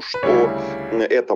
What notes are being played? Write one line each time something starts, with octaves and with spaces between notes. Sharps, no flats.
B4
D2 C#3 G3 C#4 E4 C#5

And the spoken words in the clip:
что это